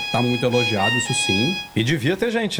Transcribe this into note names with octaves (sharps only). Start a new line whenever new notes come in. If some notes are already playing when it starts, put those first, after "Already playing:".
Already playing: G#5
G#5
A#5
G#5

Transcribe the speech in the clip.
tá muito elogiado, isso sim. E devia ter gente,